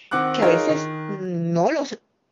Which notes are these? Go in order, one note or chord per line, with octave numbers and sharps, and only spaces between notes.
D#3 C4 F#5 D6 F#6
D#4 F4 G#4 A#4 C#5 D#5
D#3